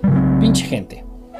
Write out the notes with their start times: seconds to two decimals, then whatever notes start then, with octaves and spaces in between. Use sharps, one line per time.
0.04 G3
0.08 C#3
0.12 F#3
0.16 C4